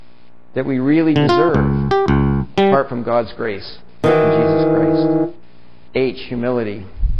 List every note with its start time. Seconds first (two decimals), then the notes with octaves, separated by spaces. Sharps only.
1.16 D3
1.29 F4
1.54 C#2
1.91 G4
2.08 C#2
2.58 G3
4.04 D#3 E3 F#4